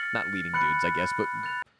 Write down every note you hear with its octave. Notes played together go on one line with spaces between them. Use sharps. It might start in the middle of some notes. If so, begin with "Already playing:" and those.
Already playing: F6 A6 C#7 F#7
B5 F#6 C#7 F#7
F#6 A6 F7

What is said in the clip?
not leading dudes, I guess, but